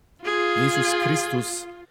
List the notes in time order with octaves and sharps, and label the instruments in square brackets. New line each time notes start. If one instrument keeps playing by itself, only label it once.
[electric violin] F4 [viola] G#4